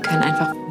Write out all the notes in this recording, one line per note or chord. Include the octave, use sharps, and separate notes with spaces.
G5 F6 G#6